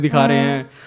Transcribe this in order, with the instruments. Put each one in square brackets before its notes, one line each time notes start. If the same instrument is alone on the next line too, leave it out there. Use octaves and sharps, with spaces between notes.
[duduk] A#3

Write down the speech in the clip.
दिखा रहे हैं